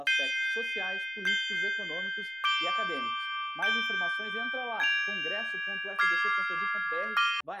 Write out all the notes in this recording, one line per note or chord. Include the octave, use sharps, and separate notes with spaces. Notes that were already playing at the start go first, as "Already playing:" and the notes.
G6 C7 D#7 G7
G6 C7 G7
D6 G6 D7 G7
G6 D7 G7
G#6 D7 F7
D6 F6 G#6 C7
D6 F6 A#6 D#7 G7